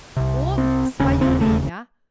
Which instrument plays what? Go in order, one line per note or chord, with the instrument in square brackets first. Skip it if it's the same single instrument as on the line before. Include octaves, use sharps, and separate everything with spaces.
[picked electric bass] C2 C3
C4
E1 D#2 C#3 C#4
C4
A3